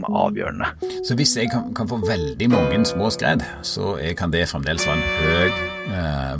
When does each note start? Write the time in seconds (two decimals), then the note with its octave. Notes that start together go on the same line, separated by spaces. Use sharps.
0.08 G#3
0.45 D#2
0.82 F#4
1.13 B3
1.45 F5
1.64 B3
2.03 A4
2.50 C#3 F3 B4 D#5
4.76 F#3 D5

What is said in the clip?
som er avgjørende. Så hvis jeg kan, kan, få veldig mange små skred, så kan det fremdeles være en høy eh,